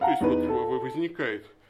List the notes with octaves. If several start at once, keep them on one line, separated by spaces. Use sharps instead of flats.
F5 F#5 A#5
E2 D#4 B4
A4